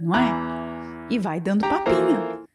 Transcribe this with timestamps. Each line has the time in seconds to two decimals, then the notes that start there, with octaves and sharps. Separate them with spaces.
0.14 E2 E3 A#5 B5 F#6
1.63 G4 G5 A#5
1.86 E3 F3 A#3 A4 C5 A#5